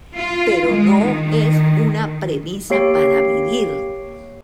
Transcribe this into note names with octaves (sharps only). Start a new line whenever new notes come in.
F4
G#3
D#3
A#3 G4 C#5 C7 D7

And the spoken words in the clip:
pero no es una premisa para vivir